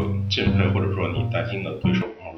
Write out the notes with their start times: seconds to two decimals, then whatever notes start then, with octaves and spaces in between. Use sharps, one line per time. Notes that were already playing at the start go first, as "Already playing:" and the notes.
Already playing: G2 B2 G3
0.46 G2 A#2 G3
1.16 A#2
1.84 A#2 F#3